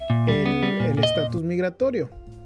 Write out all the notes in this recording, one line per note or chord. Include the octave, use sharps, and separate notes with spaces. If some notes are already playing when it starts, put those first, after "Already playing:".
Already playing: E5
A#2
G3
B3
G3
A#2
A#2
D#5
A#2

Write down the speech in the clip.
el estatus migratorio?